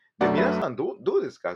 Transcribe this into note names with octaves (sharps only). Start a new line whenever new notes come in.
F#2 F#3 A3 D4 D5 F#5
B4 E5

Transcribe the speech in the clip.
で皆さんどうどうですか？